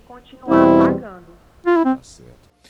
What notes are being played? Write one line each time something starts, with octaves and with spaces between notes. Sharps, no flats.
E2 B2 G3 C4 E4
F4
E4
C4